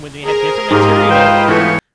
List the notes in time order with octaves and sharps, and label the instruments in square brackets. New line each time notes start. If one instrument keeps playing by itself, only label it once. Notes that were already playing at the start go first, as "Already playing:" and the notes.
[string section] G#4 A#4 C5
[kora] G#2 [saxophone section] A#3 D#5 F5 [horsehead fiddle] G4
[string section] F4 B4 [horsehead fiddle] C5 G5
[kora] E3 [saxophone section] A3 B3 A4 [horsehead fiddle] C#5